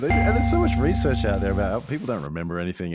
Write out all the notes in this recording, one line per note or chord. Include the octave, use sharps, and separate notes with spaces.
C2 F#2 A#3 F5 G5 C7